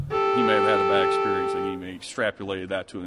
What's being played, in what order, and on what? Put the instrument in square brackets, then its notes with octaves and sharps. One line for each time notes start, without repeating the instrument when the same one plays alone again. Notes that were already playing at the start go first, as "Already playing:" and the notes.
[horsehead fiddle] G4 A4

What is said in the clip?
he may have had a bad experience and he may have extrapolated that to an